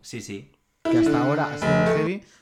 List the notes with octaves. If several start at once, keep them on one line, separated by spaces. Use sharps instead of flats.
E4
D3
F1
A3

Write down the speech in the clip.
Sí, sí. Que hasta ahora ha sido muy heavy,